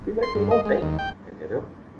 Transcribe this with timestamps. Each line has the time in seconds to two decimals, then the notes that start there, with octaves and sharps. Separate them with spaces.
0.23 C6
0.35 G2
0.51 D#5
0.65 G#3
0.82 D#2
0.99 G5